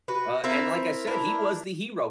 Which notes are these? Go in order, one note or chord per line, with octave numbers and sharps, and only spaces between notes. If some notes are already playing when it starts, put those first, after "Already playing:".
F#4 B4
C4 E4 A#4 E5
D4 E4 A#4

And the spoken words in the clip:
Uh, and like I said, he was the hero.